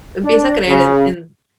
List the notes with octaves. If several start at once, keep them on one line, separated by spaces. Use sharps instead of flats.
D4
C#3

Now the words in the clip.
empieza a creer en,